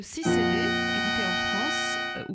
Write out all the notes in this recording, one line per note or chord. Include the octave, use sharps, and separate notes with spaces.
F2 A#2 D#5 F#5 G5